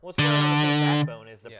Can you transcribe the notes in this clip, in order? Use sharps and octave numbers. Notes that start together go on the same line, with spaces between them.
D3